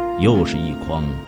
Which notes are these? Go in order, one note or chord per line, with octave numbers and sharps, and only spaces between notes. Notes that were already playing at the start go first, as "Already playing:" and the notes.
Already playing: F4
D3 A3 C4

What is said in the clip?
又是一匡